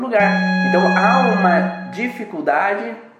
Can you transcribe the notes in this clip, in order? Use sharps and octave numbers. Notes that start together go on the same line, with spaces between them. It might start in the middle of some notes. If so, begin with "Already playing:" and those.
F#3 G#5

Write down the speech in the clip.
lugar. Então há uma dificuldade